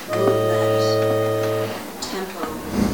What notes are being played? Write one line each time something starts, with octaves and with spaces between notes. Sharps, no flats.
A2 D#5